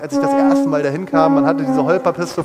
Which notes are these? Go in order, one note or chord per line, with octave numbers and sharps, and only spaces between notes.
C#4
C#4
C4